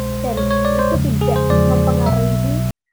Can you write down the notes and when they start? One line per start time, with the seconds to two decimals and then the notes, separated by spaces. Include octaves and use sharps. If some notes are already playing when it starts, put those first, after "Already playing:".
Already playing: C2 B2 G#3 C5
0.37 C2 B2 G#3 C#5
0.51 C#5
0.65 D5
0.79 C5
0.93 E2 C#3 F3 G#3
1.21 G#4
1.36 C5
1.50 E2 C#3 F3 G#3 D5
2.06 B1 B2 F#3 E5